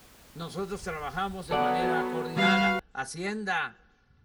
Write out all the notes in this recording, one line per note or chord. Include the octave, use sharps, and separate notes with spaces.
F#3 B3 A4 D5 F#5
G3 F#4 B4 F5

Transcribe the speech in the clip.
nosotros trabajamos de manera coordinada, Hacienda,